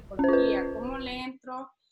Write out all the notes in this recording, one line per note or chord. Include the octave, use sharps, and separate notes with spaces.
C#4 F4 B4 C5